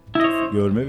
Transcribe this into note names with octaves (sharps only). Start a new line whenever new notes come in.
E4 C5 C#5 D#5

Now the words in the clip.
Kesinlikle. Görme